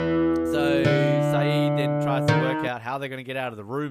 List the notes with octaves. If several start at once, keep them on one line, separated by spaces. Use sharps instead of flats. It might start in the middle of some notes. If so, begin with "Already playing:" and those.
Already playing: E2 E3
D3
D#3